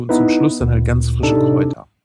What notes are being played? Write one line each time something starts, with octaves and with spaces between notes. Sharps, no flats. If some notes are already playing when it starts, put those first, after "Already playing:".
B3 D#4 E4 B4
D2 A#2
A2 C3 D4 D#4 A4